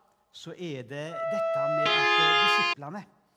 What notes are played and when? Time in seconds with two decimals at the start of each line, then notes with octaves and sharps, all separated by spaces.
1.09 E5
1.86 F4 G#4